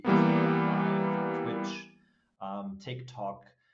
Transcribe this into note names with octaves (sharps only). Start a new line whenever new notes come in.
E3 G3 A#3 B3